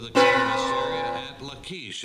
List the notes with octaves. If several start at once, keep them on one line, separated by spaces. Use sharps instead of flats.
A#2 C4 B4